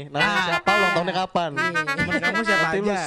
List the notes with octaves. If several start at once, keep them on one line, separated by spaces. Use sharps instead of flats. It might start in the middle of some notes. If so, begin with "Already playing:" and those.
B4
F#4
F4
F4
D#4
E4
D#4
C#4
D4
D4
D4
E4
E4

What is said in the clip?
Namanya Ah, siapa, ulang Iya. tahunnya kapan. Iya. temen kamu siapa Nanti lu aja.